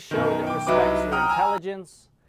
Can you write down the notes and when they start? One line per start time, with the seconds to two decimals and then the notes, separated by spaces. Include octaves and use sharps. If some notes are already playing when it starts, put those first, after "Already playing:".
0.11 F#2 B2 D#3
0.47 G5 D6
0.67 C2 F#3 D#4 E4 B4 D6
1.11 F#5 G5 A#5 D#6 F6
1.28 G#5 A#5 E6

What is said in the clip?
show that respects your intelligence.